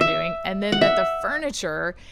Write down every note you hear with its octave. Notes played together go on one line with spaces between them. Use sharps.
E5
F#5
E5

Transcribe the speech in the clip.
are doing, and then that the furniture